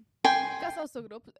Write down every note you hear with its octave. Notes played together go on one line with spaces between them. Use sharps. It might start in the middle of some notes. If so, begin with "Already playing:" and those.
G5 G#5 C6